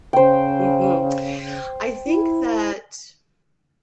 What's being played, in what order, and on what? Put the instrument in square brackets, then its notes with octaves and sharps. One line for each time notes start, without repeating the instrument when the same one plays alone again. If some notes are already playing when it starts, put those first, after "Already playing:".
[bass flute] C#3 [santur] C5 G5
[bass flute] E4